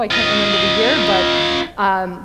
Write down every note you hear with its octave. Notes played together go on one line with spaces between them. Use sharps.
F4 D#5